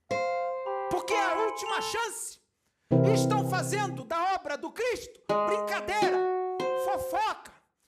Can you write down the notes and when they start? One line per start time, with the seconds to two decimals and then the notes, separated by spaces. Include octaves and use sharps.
0.11 C5 F5
0.66 G4 B5
1.11 E4 G#5 C6 C#7
1.66 A4 F7 G7
2.91 C3 E3 C4 E4 A#4
5.29 G#3
6.02 F#4
6.60 C5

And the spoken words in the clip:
porque é a última chance. E estão fazendo da obra do Cristo brincadeira, fofoca,